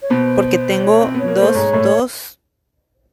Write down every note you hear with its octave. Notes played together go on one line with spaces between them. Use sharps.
C#5
B2 B3 C5
C#5
C4
B3 C#5
A#3
A3 C5
G#2 G#3 C#5
A2 A3